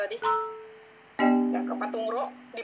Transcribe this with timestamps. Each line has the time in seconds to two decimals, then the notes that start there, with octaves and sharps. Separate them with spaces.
0.22 A4 A#5 C6 E6
1.19 B3 D4 G4 D5 D#5 G5